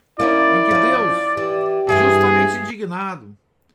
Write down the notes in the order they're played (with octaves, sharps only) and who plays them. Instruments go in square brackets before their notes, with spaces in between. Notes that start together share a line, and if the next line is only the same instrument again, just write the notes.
[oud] A#3 C#4 D#4 [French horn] E4 [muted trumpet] D5
[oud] F3 C#4
[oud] E3 [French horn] G4
[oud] G2 E3 G3 [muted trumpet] G#4